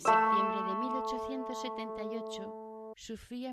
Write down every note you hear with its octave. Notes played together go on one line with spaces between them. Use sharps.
A3 E6